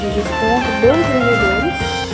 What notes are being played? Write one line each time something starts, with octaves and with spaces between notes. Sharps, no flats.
A5
G5
E5
F5
G5